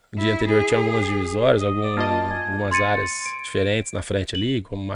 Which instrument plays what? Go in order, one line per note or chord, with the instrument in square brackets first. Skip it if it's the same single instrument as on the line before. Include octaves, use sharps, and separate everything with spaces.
[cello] E4
G#4
[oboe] D#5
D5
[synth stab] A#3 F4 D#5 [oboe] A5
[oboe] G#5
[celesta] C6 G#6 A6 C#7 D#7
D7
F#7